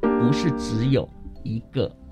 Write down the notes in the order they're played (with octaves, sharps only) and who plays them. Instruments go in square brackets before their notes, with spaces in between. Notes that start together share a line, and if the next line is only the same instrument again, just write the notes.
[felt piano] A#3 D4 G4